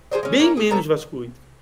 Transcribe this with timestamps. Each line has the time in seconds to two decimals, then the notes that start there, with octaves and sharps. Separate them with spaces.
0.12 F3 G#4 C5 D5
0.23 G#3 C#4
0.40 A#3 C#4 E5
0.57 G#4
0.71 B3 A4 C#5 A#5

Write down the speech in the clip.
bem menos vasculítica.